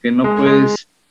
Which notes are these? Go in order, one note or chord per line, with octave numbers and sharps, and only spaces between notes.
G#3
G#3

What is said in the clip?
que no puedes